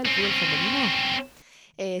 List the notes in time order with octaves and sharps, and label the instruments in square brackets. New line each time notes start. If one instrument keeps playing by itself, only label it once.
[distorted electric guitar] C4 C#4